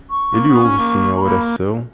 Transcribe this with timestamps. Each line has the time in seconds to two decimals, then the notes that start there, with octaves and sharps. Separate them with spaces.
0.10 C#6
0.33 A#3
0.49 B3
0.63 C#4
0.78 A#3
1.17 A#5
1.22 A#3 B5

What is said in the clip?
Ele ouve sim a oração